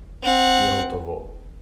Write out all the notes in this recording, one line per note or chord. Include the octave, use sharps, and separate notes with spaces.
C4 F#5